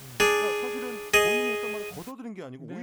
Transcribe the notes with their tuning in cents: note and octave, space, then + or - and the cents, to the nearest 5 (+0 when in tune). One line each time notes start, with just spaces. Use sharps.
D4 +0 G#4 +0
G#4 +0 D#5 +0